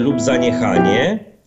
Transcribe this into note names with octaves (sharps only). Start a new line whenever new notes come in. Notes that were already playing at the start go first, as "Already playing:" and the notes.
Already playing: E1 E2 E3
E4
E1 E2 E3 E4
E1 E2 E3 G4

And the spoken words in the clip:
lub zaniechanie